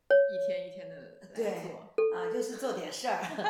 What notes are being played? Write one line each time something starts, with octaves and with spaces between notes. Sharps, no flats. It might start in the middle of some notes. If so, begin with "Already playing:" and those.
C#5
A4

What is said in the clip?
一天一天的来对做。啊，就是做点事儿，